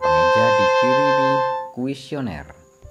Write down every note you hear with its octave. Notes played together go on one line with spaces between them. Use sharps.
C5 A5